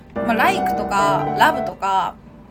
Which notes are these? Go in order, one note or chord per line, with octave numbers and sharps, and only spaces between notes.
C2 D5
C2
F#5
C2
D3 E5
G5
D2 F#5
F#5
E5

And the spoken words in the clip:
まあ、like とか、love とか、